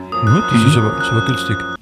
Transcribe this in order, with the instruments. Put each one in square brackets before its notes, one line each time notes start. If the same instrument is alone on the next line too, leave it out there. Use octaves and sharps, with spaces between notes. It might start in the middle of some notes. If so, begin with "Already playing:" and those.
Already playing: [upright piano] F#2
[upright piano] F3 A#3 C#4 [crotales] D#6
[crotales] F#6
[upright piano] F#2
F3 A#3 C#4
[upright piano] F#2 [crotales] F#6